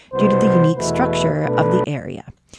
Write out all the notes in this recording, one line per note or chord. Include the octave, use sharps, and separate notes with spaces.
C2 B2 B3 C5
E2 B2 A3 E4 B4
B2 A3 D4 B4